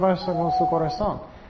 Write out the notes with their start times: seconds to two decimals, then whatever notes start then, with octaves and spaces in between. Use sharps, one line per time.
0.22 G#5
0.33 F5
0.45 F#5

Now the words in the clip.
pasar con su corazón?